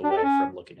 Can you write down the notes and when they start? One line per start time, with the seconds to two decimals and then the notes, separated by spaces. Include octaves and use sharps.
0.04 D4
0.10 G4
0.17 A4
0.23 C#4